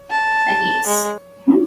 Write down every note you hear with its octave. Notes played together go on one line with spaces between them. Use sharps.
A5
G#3